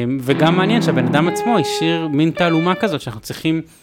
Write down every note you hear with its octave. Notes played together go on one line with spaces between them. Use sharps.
G2 E3
G#4
D5